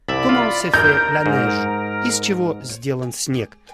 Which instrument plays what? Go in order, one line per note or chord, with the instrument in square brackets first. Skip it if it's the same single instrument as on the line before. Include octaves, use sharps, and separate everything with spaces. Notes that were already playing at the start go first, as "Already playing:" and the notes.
[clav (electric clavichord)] C2 E5 [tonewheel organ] D5 B5
[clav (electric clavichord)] F4
[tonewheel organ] A#4 [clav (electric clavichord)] A#5 [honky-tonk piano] G6
[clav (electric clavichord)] G#2